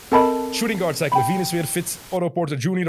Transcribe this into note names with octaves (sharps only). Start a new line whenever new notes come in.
C4 A4 A#4 D#5 A5 B5
G5 B5